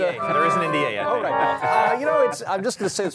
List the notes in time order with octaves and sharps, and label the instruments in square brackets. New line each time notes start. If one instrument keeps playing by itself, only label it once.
[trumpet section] G3 E5 D6
F#4 C5 D5
D4
G#3 C#4 A#4 D5 G5 A#5
A#4 C5 D#5 F#5 G5 A5
D4 B4 D5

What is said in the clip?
NDA. a, there is an NDA. All oh, right. Uh, you know, it's, I'm just going to say this.